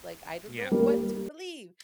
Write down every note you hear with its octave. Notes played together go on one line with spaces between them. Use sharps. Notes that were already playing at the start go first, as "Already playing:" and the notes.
G3 A#3